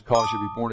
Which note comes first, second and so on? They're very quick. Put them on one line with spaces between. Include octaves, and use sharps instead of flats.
D6 A5 D#6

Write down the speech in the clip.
caused you to be born